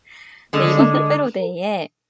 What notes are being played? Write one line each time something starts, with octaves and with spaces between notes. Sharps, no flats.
D3 G#3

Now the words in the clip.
네, 이번 빼빼로데이에